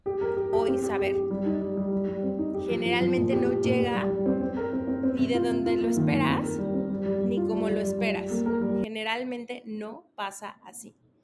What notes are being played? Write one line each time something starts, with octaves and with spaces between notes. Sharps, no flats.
G4
A#4
G4
G4
C4
G4
G4
G4
G3
D#4
G3
G3
G3
G3
C4
D#4
G4
F3
F3
F3
A#2
G4
G4
A#2
G4
G3
G3
C4
C4
A#4
C4
C4
C4
C3
F4
C3
F4
A#3
D#3
D#3
C4
A#4
G3
C4
G3
G3
G3
F4
G3
G3
G3
G3
G3
A#3
A#4
G3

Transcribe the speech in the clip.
hoy saber. Generalmente no llega ni de donde lo esperas, ni como lo esperas. Generalmente no pasa así.